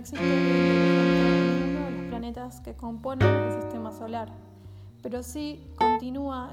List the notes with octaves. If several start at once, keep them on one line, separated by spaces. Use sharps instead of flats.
F3 C#4
G#2 D#4 F#4 D5
A4